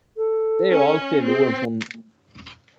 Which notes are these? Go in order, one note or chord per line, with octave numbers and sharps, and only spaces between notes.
A4
C#4
C4 G#4